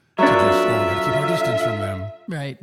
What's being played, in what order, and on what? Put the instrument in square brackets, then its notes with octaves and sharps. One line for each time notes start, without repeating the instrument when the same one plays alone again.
[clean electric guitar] F#3 D4 [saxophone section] F4 A4 E5